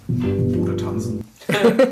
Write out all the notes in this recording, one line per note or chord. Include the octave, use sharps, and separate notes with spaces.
G1
G2
G1
F3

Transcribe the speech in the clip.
Oder tanzen.